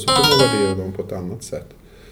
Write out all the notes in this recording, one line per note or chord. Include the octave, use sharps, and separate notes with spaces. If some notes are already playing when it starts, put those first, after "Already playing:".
C4
B3
A#4
B4
C#4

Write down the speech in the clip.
så får man värdera dem på ett annat sätt.